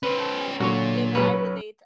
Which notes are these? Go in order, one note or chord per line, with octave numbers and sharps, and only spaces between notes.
C#4 B4 C5
A#2 D3 F#3 F#4 C#5
B1 C#3 F#3 B4 C#5